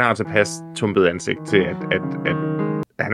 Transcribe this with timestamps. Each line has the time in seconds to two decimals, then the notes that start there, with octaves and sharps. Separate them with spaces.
0.25 E3
1.36 D#3
1.48 E3
1.58 F#3
1.81 D#3
2.03 C#3
2.25 D#3
2.42 D#3
2.59 G#3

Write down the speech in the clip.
har tilpas tumpet ansigt til, at, at, at han